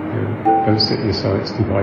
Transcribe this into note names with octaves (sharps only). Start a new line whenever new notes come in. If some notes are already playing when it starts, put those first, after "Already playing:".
Already playing: D#4
E4 A4 C5 G5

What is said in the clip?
You know? Don't set your sights too high.